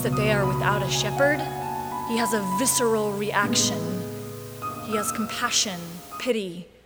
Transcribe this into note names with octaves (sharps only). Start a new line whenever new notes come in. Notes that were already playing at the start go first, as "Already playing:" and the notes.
Already playing: C#2 B2 F#3 B3
D#6
B5
G#5
G#5
F#5
G#5
A5
B5
B5
B5
A2 G#3 B3
D#6
E6
D#6